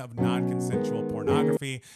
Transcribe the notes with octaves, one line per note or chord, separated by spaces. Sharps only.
B2 F#3 C#4 F#4
D#3 G#3 B3
D#3 A#3 C#4 G#4